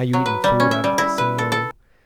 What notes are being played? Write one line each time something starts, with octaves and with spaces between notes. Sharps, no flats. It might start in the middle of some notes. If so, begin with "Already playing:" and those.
F#3
B4
G3
C#4
E5
G3
E4
B4
A4
A4